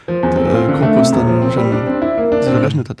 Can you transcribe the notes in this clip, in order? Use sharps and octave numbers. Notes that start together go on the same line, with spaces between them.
F3
E2
C4
F4
D3
A3
C3
E1
F3
C4
G3
D4
C4
E4
A#3
D4
C4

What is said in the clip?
äh, Korpus dann schon sich errechnet hat.